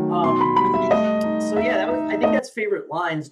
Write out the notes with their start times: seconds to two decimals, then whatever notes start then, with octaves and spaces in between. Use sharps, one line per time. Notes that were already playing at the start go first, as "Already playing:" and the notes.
Already playing: D#3 F#3 A3
0.24 B2 C6
0.41 B5
0.56 G3 B5
0.74 E5
0.91 A3 D#5
1.24 D#4
1.56 D#4 E5
1.89 D#4
2.23 A3 D#5